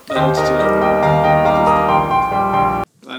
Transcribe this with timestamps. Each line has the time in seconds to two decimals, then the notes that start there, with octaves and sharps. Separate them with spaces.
0.10 D#5
0.16 D#2 G4 C5
0.37 D#3 A#4 D#5
0.59 G3 A#4 D#5
0.81 A#3 D#5 G5
1.03 D#2 F5 A#5
1.24 D#3 D#5 G5
1.45 G3 F5 A#5
1.67 A#3 A#5 D#6
1.89 A#1 G5 C6
2.10 A#2 G5 C6
2.31 G3 G5 C6
2.53 A#1 G5 C6